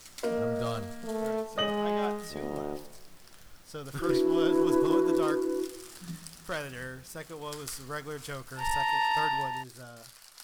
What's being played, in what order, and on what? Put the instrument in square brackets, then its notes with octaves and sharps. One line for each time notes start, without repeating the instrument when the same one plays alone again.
[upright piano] A#3 [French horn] D#5
[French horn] A3
[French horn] G#3 [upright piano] D#5 F#7
[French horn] D2
[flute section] D4 E4 F#4 B4
[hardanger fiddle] A5 A#5